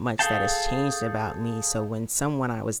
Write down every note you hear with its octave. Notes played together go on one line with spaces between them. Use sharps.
G#4 A4 F5 G5 A5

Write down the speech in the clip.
much that has changed about me. So when someone I was